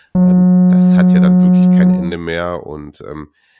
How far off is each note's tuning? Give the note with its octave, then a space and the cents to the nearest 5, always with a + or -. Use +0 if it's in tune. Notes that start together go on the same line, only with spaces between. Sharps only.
F#3 -35